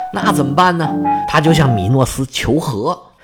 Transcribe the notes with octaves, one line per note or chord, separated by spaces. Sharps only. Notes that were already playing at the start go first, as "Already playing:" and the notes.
Already playing: F#5
G2 D3 F3
G2 D3 F3 G5
G#5
G2 D3 F3 G5
F5